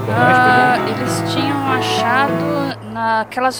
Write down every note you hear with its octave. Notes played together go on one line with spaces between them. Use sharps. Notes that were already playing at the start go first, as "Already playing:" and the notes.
Already playing: C3 C4
E3 D#4 F#4
C#2 E4 G#4
C#2 D#4 F#4
E3
D#4 E4 G#4
A2 F#4 A4
A3
E3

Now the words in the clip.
Corvais Ah, pegou? eles tinham achado naquelas